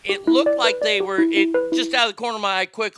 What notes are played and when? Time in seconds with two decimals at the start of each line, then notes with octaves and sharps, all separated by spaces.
0.09 G4
0.27 E4
0.46 D5
0.64 B4
0.82 D5
1.00 G4
1.18 E4
1.37 E4
1.54 B4
1.72 E4